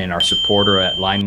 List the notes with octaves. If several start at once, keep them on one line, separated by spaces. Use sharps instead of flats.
G7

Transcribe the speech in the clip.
and our supporter at Line